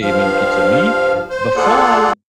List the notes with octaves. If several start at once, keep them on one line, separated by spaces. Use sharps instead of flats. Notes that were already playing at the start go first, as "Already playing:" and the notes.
G2 F3 F5
C5
A#3 F4 G#4 A4 D5 F#5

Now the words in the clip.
ימין קיצוני. בפועל